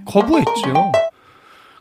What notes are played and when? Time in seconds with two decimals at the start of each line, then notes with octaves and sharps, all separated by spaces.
0.20 A#3
0.33 A4
0.47 A#4
0.63 C#4
0.75 G5
0.94 E5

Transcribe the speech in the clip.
거부했죠.